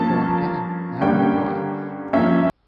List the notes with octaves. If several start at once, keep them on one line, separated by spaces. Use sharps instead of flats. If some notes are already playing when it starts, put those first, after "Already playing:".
Already playing: G2 F3 A#3 C#4 A5
G2 D3 G3 A#3 C#4 G5
G2 F3 A#3 C#4 E5